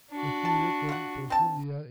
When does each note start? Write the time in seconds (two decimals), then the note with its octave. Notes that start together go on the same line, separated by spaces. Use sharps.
0.11 D4 F#4
0.45 A5
0.89 F4 F#5
1.30 C4 A5